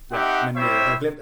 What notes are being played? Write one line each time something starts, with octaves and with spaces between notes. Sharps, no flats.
C4 D#4 G4 E5 F#5
G3 C4 E4 C5 C#5 E5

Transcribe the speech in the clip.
ja, ja men øh, havde glemt